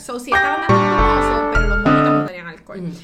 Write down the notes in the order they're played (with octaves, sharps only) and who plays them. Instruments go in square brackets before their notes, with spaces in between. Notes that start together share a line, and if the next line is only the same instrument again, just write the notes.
[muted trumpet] G4 [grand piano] D6 G6 A#6
[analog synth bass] A#2 [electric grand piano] G3 C#6 [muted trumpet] D4
[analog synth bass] F#1 [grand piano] A4
[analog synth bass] E1 [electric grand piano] F6
[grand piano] D3 [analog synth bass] C4 [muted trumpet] D#5